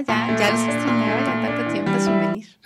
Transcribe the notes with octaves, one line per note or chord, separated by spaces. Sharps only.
A#2
A3
A#2
D4
A#2
A3
A#2
D4
E3
G3
E4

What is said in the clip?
Ya, ya los extrañaba ya tanto tiempo sin venir.